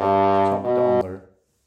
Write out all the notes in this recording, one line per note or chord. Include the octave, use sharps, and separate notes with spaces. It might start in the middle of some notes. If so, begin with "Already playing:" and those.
Already playing: G2
B2